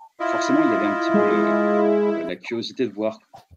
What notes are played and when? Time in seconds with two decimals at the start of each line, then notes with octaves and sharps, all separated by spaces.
0.20 E4 F4 D#5
1.14 G#3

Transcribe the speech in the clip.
forcément, il y avait un petit peu le, la curiosité de voir